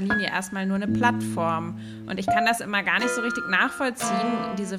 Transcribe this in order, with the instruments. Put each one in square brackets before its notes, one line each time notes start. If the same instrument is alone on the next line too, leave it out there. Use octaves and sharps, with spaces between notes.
[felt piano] G#6
A2
F5
[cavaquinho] F4 B4 D#5 [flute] F6
[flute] F6
[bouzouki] E3 A#3 D5 [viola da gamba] A3 [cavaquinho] F5 [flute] D6